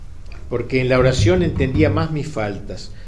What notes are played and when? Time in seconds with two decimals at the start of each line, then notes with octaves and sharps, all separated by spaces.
0.99 C3
1.18 G#2
1.37 G2
1.56 F2
1.74 G2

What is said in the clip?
porque en la oración entendía más mis faltas.